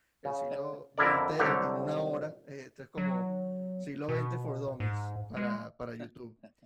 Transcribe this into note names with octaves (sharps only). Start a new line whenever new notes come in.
C#3
F2 D3 E4 A#4 D5
C2 D3 F#3 G4 A4 A#5
F#3
B2
G#2
G#3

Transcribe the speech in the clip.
el siglo XX en, una hora. esto es como mm. siglo XX for Dummies para, para YouTube.